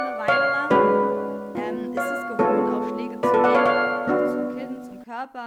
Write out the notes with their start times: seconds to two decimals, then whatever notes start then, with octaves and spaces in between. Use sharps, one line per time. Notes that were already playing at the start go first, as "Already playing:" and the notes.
Already playing: D5 F#5
0.28 C#5 F5
0.70 G#3 C#4 F#4 B4 D5
1.55 B3 F4
1.97 C#5 F5
2.39 G#3 B3 F4 A4 C#5
3.23 B3 F4 B4 D5
3.34 A4
3.44 D5 F#5
3.55 C#5 F5
3.66 C#5 F5
4.08 B3 D4 F#4